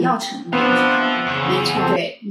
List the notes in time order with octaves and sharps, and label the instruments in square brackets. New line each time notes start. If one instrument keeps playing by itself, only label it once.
[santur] G5
[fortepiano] B3 [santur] C4 G5 [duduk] D4 [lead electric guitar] C5 F5
[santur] E5
[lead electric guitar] E2 [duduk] C#3
[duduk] C4 [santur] A4 E5 F#5